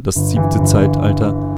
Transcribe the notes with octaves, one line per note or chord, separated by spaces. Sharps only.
G1
E3
G1
G1